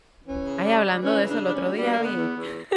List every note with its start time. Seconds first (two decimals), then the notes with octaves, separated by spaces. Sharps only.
0.25 E3 C#4
0.44 C#3
0.63 G3
0.82 D2
1.01 E3 C#4
1.20 C#3
1.27 D4
1.40 G3
1.45 D4
1.53 C#4
1.59 D2
1.78 G3 B3
1.90 A#3
1.97 D3
2.04 B3
2.17 E2
2.36 E2